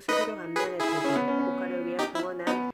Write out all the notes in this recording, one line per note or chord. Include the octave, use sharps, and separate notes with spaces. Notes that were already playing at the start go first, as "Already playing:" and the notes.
D#4 B4 D#5
G#4 B4
E4 G#4
C#4
B3
C#4
C#4
D#4 G4
E4
B3 D#4